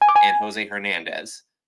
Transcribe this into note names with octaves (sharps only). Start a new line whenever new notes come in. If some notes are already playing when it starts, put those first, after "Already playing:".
G#5
D6
G#5